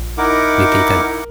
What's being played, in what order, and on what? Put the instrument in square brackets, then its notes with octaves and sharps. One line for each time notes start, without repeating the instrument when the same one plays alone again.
[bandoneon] D#4 E4 A#4 F#5 D6